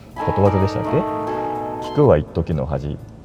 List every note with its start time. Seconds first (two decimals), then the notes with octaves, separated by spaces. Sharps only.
0.16 D#3 A4 G#5 B5
0.45 D#4 A#4 D5 A#5
0.84 D#3 A3 F#5
1.27 B2 A4 G#5
1.84 C6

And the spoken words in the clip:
ことわざでしたっけ？聞くは一時の恥。